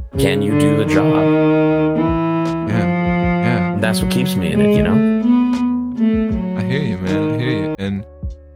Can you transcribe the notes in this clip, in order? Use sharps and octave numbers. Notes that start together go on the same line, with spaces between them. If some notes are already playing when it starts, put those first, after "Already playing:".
C#3
D3
D#3
E3
F3
F#3
G#3
A3
B3
A3
F#3
D#3
D#3